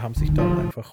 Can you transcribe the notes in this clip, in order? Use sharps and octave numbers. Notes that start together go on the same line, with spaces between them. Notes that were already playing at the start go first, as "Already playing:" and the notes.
D#3
D#3
F3